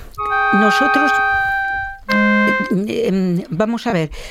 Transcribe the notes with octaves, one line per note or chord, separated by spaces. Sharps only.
G#4 C#6 D#6
G5
G#3 C5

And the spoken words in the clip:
nosotros, vamos a ver,